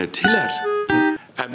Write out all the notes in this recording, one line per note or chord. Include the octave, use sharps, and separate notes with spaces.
F#5 A5
G#4
D#4 G4